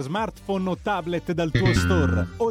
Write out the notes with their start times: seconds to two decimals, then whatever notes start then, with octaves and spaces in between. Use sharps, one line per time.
1.55 A#2
1.65 A#2
1.76 F2